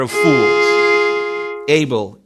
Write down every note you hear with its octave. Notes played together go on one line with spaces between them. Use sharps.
F4 G#4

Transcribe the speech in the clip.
of fools. Abel,